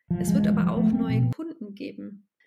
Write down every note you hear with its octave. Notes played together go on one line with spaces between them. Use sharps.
F3
G#3
F3
F3
A3
C4
B2